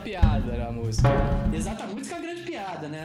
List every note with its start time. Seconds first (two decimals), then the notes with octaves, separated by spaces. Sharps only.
0.23 A2
0.98 B2
1.04 C#3
1.13 B2
1.18 C#3
1.32 C#3
1.45 A3